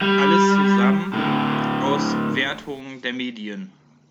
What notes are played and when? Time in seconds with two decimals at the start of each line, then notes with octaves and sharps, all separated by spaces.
0.01 G3
1.14 A2 D3